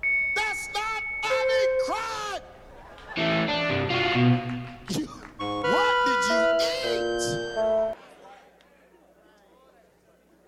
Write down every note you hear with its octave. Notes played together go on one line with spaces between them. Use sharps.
C#7
C5
E3 A3
D4
G2 C3
F4 F#4
B2
G#2 C#6
B4 B5 F6
E4
A#2 G6
A3